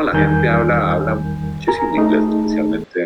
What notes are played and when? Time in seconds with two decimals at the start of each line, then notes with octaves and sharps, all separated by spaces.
0.13 E2 D#3 G3 A#4 G#5 G6
1.68 A#4 G#5 A#5
1.97 A3 D#4 G#4 A4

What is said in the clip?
la gente habla, habla muchísimo inglés, especialmente